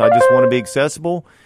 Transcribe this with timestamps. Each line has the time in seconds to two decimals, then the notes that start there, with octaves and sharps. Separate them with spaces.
0.03 D5
0.12 F5
0.21 C5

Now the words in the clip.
I just want to be accessible,